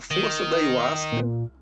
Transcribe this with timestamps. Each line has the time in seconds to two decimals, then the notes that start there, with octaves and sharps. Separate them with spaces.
0.11 D#3
1.12 A#2